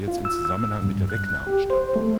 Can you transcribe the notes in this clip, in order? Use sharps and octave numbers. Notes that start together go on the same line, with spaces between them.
F4
E6
E6
G2
F#6
G4
C5
A3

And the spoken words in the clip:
jetzt im Zusammenhang mit der Wegnahme stand.